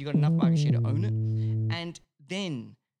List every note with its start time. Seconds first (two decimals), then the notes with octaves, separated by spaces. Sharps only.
0.14 D3
0.27 E3
0.42 E3
0.56 D3
0.70 A#2
0.84 A2